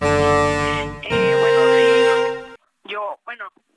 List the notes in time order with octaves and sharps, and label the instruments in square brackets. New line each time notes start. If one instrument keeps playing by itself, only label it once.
[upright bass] F#1 D#3 [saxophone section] D3
[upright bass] A#2 F#3 [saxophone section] C4 A#4
[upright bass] C#3